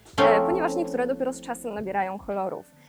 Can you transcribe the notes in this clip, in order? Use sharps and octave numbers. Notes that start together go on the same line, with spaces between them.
F3 A3 C4 C#4 E4 F5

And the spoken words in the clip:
e, ponieważ niektóre dopiero z czasem nabierają kolorów.